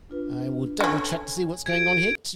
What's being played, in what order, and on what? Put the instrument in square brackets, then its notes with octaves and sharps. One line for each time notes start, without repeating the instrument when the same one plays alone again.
[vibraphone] D4 F4 B4
[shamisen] D3 C#4 [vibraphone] G#5
[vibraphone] F#4 A4 [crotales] G#6 D7